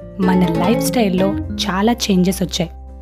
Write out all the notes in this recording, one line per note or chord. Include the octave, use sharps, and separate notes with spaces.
A3 D4
C#4
E3 D#4
A3 C#4
C4
E3 C#4
F#3
A#3
D3 D#4
F2
G#3